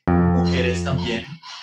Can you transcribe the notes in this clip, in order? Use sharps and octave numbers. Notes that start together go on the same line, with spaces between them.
F2